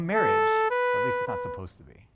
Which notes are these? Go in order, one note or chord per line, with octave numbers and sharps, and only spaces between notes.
A4
B4
B4